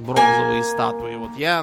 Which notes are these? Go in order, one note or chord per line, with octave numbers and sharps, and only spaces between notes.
A#3 G#5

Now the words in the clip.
бронзовые статуи. Вот я,